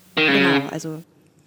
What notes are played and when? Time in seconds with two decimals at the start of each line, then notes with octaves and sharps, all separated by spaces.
0.17 D#3
0.28 C#3